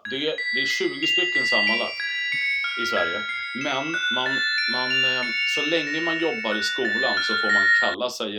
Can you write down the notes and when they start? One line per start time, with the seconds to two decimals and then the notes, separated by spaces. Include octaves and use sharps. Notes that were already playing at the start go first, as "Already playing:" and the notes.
0.05 G#6
0.38 B6
0.70 C7
1.03 F7
1.35 B6
1.67 D7
2.00 G#6
2.32 C#7
2.64 F6
2.97 G#6
3.29 C7
3.61 E7
3.94 F#6
4.26 A6
4.58 D7
4.90 F7
5.23 C#7
5.55 E7
5.87 A#6
6.20 C#7
6.52 F#6
6.85 A6
7.17 F6
7.49 A#6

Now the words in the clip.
Det är, det är 20 stycken sammanlagt i Sverige. Men man, man, eh, så länge man jobbar i skolan så får man kalla sig